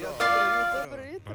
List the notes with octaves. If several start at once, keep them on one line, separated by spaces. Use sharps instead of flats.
F4 D5 F5